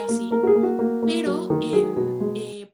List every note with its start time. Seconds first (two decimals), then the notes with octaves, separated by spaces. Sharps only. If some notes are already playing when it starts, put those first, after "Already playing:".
Already playing: A#4
0.09 A#3
0.31 A#3 A#4
0.43 F#4
0.47 G#4
0.55 A#3
0.63 F#4
0.79 A#3
1.02 A#3
1.26 F#3
1.50 D#3
1.73 F#3 G#4
1.96 B2
2.20 G#3